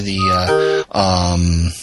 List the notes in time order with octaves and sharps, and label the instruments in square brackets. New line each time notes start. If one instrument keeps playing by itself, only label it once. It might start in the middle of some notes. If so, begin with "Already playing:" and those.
[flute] D#6
[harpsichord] D#3 G5 [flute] G4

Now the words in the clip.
the uh, um,